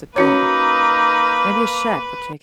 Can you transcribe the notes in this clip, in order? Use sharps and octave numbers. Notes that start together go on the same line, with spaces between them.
A#3 C#4 D#4 F#4 B4 C#5